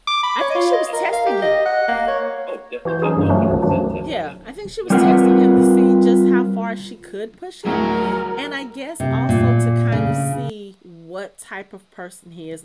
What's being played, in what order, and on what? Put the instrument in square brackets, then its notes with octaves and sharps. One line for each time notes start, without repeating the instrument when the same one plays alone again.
[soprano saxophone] D6
B5
C#5
F4
D#5
A#4
F5
G4
D#5
F#5
A#3
C#5
[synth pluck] E3 F#4 C5 G6
F#3 C#4 D#4 G#4
G2 B2 D3 E3 A#3
D3 F3 F#3 A3 C#4 D4
C2 F#2 B2 D3 D#3 F3
D#3 F#3 A3 C#4 D4
[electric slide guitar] G3 C4 F4 A#4 B4 F#5
[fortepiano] D2 A2 G#3 [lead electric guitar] F#3 [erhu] A#4
[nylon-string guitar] C3
A#2
C#3